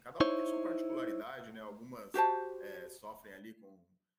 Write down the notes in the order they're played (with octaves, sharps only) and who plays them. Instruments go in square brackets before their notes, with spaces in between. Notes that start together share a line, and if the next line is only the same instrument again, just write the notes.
[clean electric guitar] D#4 E4 C5 C#5
[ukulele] F#4 G4 C5 A5